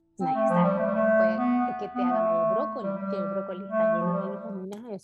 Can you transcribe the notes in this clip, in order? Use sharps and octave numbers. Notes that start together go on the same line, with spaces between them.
C4
A3
F3
G3
A3
G3
A3
B3
B3
A3
G3
G3
A3
F3
G3